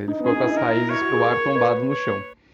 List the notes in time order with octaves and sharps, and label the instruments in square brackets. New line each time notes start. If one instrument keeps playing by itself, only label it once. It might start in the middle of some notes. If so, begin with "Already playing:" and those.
[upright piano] D#4
B3
[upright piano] C#4 [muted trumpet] G#4
[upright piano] D#4
E4
D#4
[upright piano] E4 [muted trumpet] A#4
[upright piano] E4 [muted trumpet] C#5
[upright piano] F#4
G#4
A#4
B4
[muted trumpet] C#5